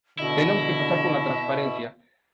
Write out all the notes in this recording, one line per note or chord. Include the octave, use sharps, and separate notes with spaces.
B2 D3 E4 D#5